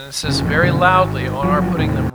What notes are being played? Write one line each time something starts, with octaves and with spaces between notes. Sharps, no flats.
F1 C#3
A1 F2
F#2 B2 D3 F#3
G#1
G1 F3 F#3
D#2 A2 C3 D#3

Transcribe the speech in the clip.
insists very loudly on our putting them